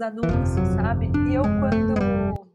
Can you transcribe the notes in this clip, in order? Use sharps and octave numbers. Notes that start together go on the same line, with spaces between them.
E3
G1 F2 C3 F3
F#3
D4
G#3
A3
G#3
G3